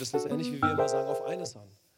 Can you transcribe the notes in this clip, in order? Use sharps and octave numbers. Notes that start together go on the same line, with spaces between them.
D4 F#4 A4 F#5
B3
G2 B3 D#4 G5 E6 F6
G#4 A#4 C5 E5 G5